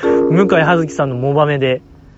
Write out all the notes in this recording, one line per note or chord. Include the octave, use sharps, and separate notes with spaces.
C#4 F4 G#4 A#4 D5 A5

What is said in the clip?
向井葉月さんのモバメで。